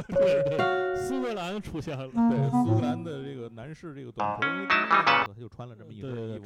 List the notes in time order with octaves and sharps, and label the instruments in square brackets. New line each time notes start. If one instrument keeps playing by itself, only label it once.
[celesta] C#5
[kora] F#4 F5
[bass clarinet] A#3
C#3
B3
A2
B3
[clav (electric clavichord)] G#2
C#4
F#3 D#4 E4 A5
E3 G3 D#4
A#2 C#3 C#4 B4 F#5 A5